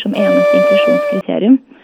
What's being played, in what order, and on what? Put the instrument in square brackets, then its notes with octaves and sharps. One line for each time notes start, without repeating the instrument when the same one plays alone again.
[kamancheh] D5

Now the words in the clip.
som eneste inklusjonskriterium.